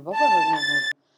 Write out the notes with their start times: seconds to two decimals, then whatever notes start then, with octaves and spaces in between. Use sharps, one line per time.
0.15 A5
0.57 A6